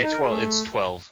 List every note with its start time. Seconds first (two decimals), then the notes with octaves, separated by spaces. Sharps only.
0.03 D#4
0.12 A#4
0.21 G#4
0.30 A3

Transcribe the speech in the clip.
It's twelve. It's twelve.